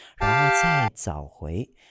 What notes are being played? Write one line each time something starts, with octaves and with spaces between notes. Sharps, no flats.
G4 F5 G5 A5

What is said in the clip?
然后再找回